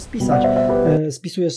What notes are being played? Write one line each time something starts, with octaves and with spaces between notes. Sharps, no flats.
B2 G3 B3
D5 F#5
C5 E5
C5 E5
G4 B4